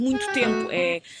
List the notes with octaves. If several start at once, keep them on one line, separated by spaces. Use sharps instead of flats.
G#4
G4
A3 B3 D#4 F#4
C4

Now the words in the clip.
muito tempo. É,